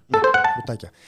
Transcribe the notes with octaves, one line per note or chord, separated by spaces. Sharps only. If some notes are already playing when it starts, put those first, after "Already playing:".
A4
C5
F#5
A5